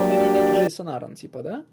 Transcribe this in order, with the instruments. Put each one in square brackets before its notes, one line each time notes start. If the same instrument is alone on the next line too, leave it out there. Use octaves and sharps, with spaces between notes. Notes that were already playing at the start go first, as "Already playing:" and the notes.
Already playing: [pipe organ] F#3 A#3 D4 G4 [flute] D5